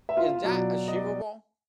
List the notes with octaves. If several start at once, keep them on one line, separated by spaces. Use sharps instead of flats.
E5
F4 F5
B2 F#3 D5
D#5
D5